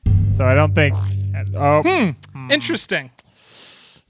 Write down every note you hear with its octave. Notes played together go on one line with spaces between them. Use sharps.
G2 D3